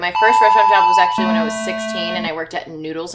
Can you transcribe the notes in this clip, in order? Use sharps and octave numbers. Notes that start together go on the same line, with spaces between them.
A5 B5
A3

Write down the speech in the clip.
My first restaurant job was actually when I was 16 and I worked at Noodles